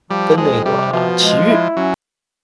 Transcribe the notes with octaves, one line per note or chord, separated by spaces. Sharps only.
F3 G3
F2 G#3
C3 G3
B2 F3
G#3
E4
F#3 C#4